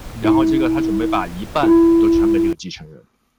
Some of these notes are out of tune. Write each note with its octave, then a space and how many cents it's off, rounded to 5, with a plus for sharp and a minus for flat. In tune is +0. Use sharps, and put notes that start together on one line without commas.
E4 -30
E4 +20